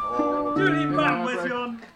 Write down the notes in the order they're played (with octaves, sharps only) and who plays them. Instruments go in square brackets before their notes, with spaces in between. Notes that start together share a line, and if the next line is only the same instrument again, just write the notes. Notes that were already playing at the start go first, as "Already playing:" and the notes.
Already playing: [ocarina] D6
[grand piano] D4
[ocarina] D6
[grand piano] D3 [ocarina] E6
[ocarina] D6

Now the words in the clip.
Oh, Dwi'n bam wysion.